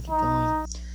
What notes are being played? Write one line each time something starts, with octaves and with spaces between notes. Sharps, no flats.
D#4